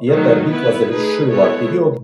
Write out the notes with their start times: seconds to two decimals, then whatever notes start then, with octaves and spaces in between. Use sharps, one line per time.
0.09 D#3 F#3 A3 D#4
0.49 B3 E4 B4
0.90 A3 D#4 G#4 B4
1.29 G#3 B3 E4 A4 C#5